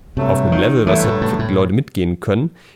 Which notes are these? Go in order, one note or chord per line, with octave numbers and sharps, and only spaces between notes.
G2 C3 F#3 A3
D#3
G2 E3 F#3 A3
A2
A2
A2